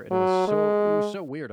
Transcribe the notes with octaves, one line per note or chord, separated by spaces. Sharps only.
F#3
G#3